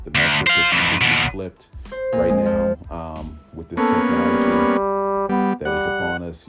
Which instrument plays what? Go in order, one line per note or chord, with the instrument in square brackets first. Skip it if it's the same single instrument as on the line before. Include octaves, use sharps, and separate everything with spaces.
[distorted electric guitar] D2
C5 F5
F2 E3
D#2 B2
[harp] C5
A#2
G#3
F3
[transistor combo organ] A#3 B3 C#4 [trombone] A4
[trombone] G3
[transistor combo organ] G3 [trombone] B3
[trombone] G3 [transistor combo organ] F#5